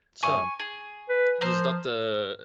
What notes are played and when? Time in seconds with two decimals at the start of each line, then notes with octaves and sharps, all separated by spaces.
0.23 G#5 C#6
0.59 G#4
1.09 B4
1.41 F3 C4 A#4 C5